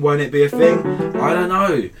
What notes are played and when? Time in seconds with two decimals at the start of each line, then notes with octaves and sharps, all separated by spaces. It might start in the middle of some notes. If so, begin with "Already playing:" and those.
0.53 B3
0.62 A3
0.70 E3 G3
0.84 D3 F#3
0.99 E3 G3
1.14 F#3 A3